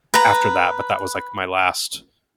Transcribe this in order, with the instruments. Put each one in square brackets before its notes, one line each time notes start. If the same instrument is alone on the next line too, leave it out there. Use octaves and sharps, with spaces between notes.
[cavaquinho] B4 A#5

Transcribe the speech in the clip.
after that, but that was like my last